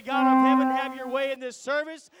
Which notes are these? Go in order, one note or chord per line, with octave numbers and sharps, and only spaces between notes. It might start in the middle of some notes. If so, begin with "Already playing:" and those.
C4